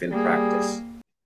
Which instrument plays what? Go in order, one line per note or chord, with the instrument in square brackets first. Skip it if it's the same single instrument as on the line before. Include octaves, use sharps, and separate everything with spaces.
[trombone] G3 [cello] A#3 [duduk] G#4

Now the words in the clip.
in practice?